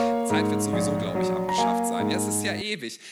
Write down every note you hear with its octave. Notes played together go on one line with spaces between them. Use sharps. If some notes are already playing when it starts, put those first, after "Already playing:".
Already playing: A#3 C#5 F5
G#2
A#1
F#3
A#5
A#3 F5 G#5
G#2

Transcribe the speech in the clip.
die Zeit wird sowieso, glaube ich, abgeschafft sein. Ja, es ist ja ewig.